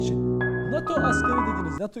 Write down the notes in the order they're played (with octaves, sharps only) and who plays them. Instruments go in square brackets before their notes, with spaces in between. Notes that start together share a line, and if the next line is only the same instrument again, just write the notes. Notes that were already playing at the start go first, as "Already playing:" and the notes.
Already playing: [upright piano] B1 B2 F#3 B3
G#6
D#6
D#2 D#3 G#3 C#4 F#6
D#6
F#6
D#6
C#6
B5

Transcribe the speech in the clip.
için NATO askeri dediniz, NATO